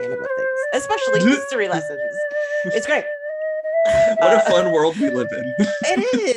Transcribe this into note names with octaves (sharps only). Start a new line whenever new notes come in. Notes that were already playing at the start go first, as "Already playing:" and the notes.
Already playing: B4
C#5
C5
D5
C#5
C5
C#5
D5
D#5
D#5
E5
E5
D#5
D#5
D5
C#5
D5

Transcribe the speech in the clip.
am about things, especially history lessons. It's great. what Uh, a fun world we live in. It